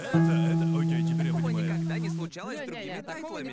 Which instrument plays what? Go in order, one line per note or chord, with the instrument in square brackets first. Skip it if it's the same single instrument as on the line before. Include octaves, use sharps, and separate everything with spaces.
[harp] E3 G#4